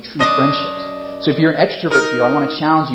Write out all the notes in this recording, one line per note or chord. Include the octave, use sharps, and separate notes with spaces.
F#2 D4 D#5
D#4 A#4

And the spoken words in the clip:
true friendships. So if you're an extrovert here, I want to challenge